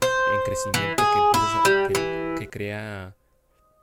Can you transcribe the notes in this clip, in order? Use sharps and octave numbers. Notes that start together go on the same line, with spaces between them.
C5
E3
G#4
E4
G3
E3